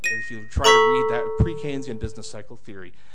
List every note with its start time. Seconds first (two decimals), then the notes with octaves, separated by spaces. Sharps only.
0.04 A#6 D#7
0.64 A4 A#5 C#6 E6 B6